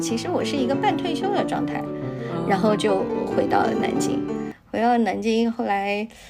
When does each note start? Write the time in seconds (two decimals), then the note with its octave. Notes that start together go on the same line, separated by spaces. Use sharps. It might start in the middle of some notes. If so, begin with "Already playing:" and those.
Already playing: E3
0.08 A2
0.25 A2
0.40 A3
0.57 F#3
0.73 C#3
0.89 C#3
1.05 A#3
1.21 F3
1.37 D3 D5
1.53 D3
1.70 A3
1.86 F#3
2.02 C3
2.18 A#3
2.34 G3
2.50 D#3
2.67 D3 C5
2.82 D3
2.88 B4
2.99 A#3
3.09 A4
3.15 G3
3.31 A2 G4
3.48 A2
3.53 G4
3.63 A3
3.74 G4
3.80 F#3
3.95 D3 G4
4.11 D3
4.28 A3